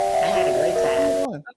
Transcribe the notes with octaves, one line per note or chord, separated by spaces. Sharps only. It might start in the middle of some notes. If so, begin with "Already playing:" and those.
Already playing: G4 D5 F5 G5
E5 F#5
F#4 E5
D#5
A#4 E5
E5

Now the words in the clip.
I had a great time.